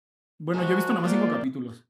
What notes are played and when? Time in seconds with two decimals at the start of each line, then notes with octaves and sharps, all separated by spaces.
0.54 F3 G3 G#3 B3 F#4 A#4 E5
1.04 A#3 D4 F4 G4 D5